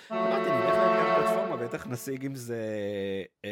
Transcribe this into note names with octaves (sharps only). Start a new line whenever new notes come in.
F3 F#3 A3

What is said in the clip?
אמרתי נלך לאתגר פלטפורמה בטח נשיג עם זה